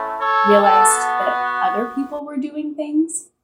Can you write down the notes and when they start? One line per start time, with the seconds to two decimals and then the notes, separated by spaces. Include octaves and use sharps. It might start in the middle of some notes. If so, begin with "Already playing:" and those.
Already playing: A3 C#4 E4
0.20 A4 C#5
0.62 B3 F#4 A4